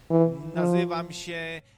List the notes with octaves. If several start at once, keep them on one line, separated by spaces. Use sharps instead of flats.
E3
F3